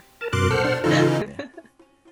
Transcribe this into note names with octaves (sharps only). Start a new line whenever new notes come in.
A#4 A5
F#2 B2 A#4 C6 D6 F#6
A4 C5 F#5 F6
D4
C#3 E3 D#4 F4 A4